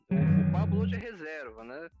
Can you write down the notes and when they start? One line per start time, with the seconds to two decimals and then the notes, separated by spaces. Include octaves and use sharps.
0.11 F#3
0.16 D#3
0.21 F#2
0.26 E3